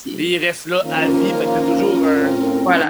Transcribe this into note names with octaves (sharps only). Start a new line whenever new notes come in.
D#3 F3 A#3 C#4 F4 A#4
A2 C4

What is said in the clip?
Et il reste là à vie, fait que t'as toujours un, Voilà.